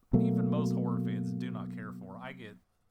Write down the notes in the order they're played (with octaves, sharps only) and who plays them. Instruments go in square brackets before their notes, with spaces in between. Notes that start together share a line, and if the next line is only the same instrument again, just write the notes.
[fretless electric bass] B2 F#3 A3 A#3